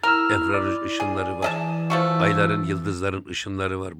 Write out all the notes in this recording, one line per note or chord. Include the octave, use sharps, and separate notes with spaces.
E4 A#4 E6 F6
D5
G#4
E3 G#4 D#5 A5
F3 A3 F#4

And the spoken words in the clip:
Enfrared ışınları var. Ayların, yıldızların ışınları var.